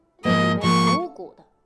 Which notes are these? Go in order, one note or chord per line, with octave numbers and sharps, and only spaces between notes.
G#2 F3 A#3 D#5
G#2 F3 A#3 C#6